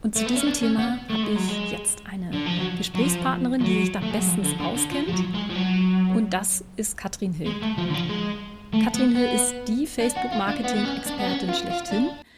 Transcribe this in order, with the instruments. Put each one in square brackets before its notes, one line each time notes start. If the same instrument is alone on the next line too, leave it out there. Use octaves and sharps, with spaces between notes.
[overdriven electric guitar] A3
B3
C#4
D4
C#4
B3
A3
G#3
F#3
G#3
D3
F3
F#3
F#3
F3
F3
F#3
A3
G#3
F#3
F3
D3
D3
D3
F3
F3
F#3
G#3
F3
F#3
G#3
A3
F3
D3
F3
G#3
A3
B3
B3
D4
F#4
F4
D4
B3
B3
C#4
D4
B3
C#4
F4
F4
D4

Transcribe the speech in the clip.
Und zu diesem Thema habe ich jetzt eine Gesprächspartnerin, die sich da bestens auskennt. Und das ist Katrin Hill. Katrin Hill ist die Facebook-Marketing-Expertin schlechthin